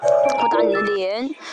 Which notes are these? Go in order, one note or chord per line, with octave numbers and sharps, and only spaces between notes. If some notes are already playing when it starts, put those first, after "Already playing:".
B4 C#5 D5 E5 G#5
G#5 D7
A#5 F7
E4 F4 A#4 B4 D5
D6 E6 A6 E7